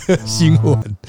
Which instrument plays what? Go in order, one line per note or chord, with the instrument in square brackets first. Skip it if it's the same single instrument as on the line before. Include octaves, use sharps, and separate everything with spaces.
[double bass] A2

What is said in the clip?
新闻，